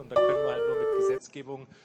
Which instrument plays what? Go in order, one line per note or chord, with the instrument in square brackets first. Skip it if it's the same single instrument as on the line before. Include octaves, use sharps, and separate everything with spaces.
[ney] F#4 [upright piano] D5
[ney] A4
A#4
A4
G4